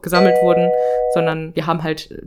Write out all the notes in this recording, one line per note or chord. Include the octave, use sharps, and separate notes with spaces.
B4 D#5 F#5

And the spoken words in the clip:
gesammelt wurden, sondern wir haben halt